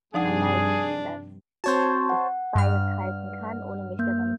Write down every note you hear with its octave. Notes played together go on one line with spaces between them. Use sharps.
G2 C3 F3 D4 D#4 G#4 F#5
C4 F#4 C5 C#5 A5
F#5
G2 F6
A#3 G6